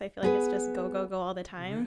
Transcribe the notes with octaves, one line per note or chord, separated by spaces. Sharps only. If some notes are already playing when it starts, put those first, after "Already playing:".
B3 G#4 B4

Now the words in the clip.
I feel like it's just go, go, go all the time.